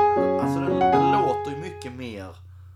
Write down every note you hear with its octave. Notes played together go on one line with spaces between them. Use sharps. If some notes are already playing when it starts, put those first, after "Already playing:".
Already playing: G#4 G#5
F#3 C#4
C#3
F#3 C#4
F#5
C#3 G#4 G#5